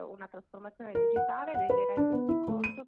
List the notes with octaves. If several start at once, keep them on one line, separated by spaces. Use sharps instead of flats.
A#4
F#5
F#5
B4
D4
B3
E4
A3
D#7